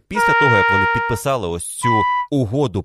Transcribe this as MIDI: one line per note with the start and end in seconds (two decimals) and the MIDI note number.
0.17 1.19 70
1.84 2.22 83